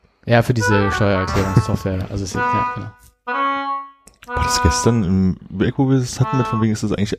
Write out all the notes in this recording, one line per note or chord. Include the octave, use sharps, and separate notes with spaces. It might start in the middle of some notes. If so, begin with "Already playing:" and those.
B4
A4
G4
F#4
F#3
G3
A3
B3
B3
C#4
B3
A3